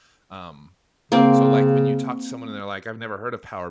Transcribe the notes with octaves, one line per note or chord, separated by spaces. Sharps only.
C#3 A#3 C4